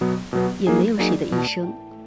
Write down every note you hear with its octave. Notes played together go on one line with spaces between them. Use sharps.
B2 F#3 B3
B2 F#3 B3
F#3 A#3 D#4 G#4
F#3 A#3 D#4 G#4
B2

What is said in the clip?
也没有谁的一生